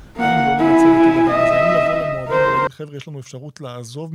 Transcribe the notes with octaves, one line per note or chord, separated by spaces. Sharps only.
A#3 F#5
E4 G#5
D#5 E5
A#4 C5